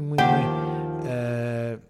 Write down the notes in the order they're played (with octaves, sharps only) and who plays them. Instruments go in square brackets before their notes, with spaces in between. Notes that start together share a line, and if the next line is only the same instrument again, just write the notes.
[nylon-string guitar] D#2 D#3 F3 [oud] G4 [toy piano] F#5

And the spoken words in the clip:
muy, muy eh,